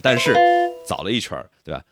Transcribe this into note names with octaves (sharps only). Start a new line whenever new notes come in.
E5
C5
B4
F4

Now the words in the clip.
但是早了一圈对吧？